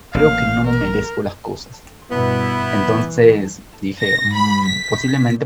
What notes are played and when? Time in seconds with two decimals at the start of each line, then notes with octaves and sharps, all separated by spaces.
0.15 A1 A#3 F5
0.67 A#4
2.11 G2 B2 B3 E4
2.76 E3
4.00 A#6
4.35 B5
4.65 B6